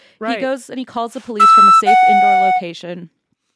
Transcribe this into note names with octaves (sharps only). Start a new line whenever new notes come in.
E6
F#5